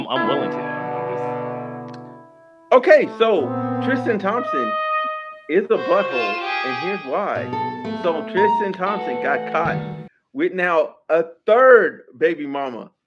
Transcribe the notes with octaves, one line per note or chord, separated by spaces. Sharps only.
B2 D3 E4
A3
A#2 B3 C4
D#5
F#4 C5
F4 E7
G4 G#4
B2
A4
A3
A#5
E3 A3 F#4 A4 F#5
D#3 F3 G3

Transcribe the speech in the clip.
I'm I'm willing to. I'm I'm just Okay, so Tristan Thompson is a butthole, and here's why. So Tristan Thompson got caught with now a third baby mama